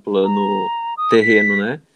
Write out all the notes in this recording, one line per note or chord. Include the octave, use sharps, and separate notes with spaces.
A#5
D#6
B6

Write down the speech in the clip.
plano terreno, né?